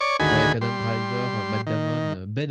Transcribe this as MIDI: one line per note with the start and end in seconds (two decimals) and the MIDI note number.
0.01 0.17 73
0.01 0.17 74
0.01 0.17 85
0.01 0.17 86
0.20 0.52 38
0.20 0.52 51
0.20 0.52 66
0.20 0.52 68
0.20 0.52 80
0.20 0.52 83
0.61 1.61 55
0.61 1.61 84
1.67 2.13 51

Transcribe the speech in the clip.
Donc avec Adam Driver, euh, Matt Damon, Ben